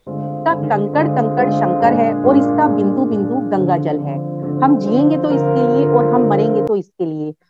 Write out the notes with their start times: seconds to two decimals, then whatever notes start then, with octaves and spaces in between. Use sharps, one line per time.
0.06 D3 G#3 C4 F4
0.49 D3 G#3 C4 F4
0.93 D3 G#3 C4 F4
1.37 D3 G#3 C4 F4
1.80 A#2 G#3 D4 G#4
2.23 A#2 G#3 D4 G#4
2.67 A#2 G#3 D4 G#4
3.11 A#2 G#3 D4 G#4
3.55 D3 F3 C4
3.98 D3 F3 C4
4.42 D3 F3 C4
4.85 D3 F3 C4
5.28 D3 F3 C4 F4 A#4
5.72 D3 F3 C4 F4 A#4
6.15 D3 F3 C4 F4 A#4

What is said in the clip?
इसका हम्म। कंकड़ कंकड़ शंकर है और इसका बिंदु बिंदु गंगा जल है। हम जिएँगे तो इसके लिए और हम मरेंगे तो इसके लिए।